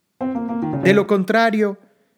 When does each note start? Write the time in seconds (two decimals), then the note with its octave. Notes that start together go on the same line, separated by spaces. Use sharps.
0.21 C4
0.35 A#3
0.49 A#3
0.62 D#3
0.73 C#3
0.83 C#3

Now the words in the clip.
De lo contrario,